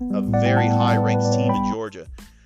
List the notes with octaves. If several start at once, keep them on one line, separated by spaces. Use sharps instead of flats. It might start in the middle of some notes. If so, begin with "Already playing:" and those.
Already playing: B3
G3
A2
D5 F#5
A2 G5
F#5 A5
B3
G3 F#5 A5
A2 B4 D5
A2 B4
D5
B3 C#5
G3 G5 B5